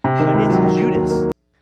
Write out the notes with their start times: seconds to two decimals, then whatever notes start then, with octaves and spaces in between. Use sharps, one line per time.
0.04 C3
0.20 D#3
0.34 C#2
0.50 F#3
0.64 D#3
0.80 F#3
0.95 D#2
1.10 A#3